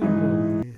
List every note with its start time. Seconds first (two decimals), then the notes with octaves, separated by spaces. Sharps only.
0.02 G#2 E3 G#3 D#4